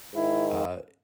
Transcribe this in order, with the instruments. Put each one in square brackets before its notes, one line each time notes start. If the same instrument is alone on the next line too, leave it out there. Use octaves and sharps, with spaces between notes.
[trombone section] G#2 D#3 E4